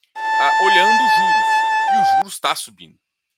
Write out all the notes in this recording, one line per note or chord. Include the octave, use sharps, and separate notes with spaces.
A5
G5